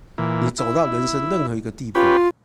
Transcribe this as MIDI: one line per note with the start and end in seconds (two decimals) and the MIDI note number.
0.18 0.49 46
0.18 0.49 52
0.58 1.46 64
1.95 2.17 61
1.95 2.28 65
1.95 2.17 67
1.95 2.17 71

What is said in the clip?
你走到人生任何一个地步，